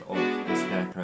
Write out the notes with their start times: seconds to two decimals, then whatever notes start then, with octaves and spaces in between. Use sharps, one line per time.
0.15 G#3 B3 D4 F#4
0.47 D3 F#3 B3 E4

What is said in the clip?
of the scarecrow